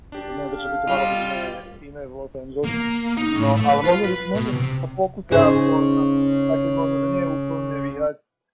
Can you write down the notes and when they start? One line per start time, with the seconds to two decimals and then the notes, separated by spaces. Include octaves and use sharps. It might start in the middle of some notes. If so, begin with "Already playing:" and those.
0.12 D4 G4
0.51 A4 F5
0.87 G3 F4 D#5
2.64 A#3
3.17 D#4
3.36 A2
3.57 A3
3.68 B4
3.84 F4
4.04 B4
4.35 B2
4.53 C3
5.32 C#3 D#4 G#4 C5